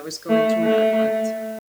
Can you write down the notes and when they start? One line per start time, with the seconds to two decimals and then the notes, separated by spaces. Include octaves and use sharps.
0.29 A3
0.64 A3